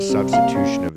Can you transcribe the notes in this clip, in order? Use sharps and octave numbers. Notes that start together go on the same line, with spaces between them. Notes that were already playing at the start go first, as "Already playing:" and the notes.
Already playing: G3
C3
A#3 F5
C#4